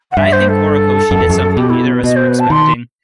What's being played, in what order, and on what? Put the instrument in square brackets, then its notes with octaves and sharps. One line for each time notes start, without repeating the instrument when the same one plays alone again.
[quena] F#5
[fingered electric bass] G2 [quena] E5
[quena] C5
A4
[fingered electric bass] F#2
E2
F#2
[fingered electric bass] B2 [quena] G4
[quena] E4
B4
[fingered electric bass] B2 [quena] D#5
[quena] C5
B4
A5
[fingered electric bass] D#3 [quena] C6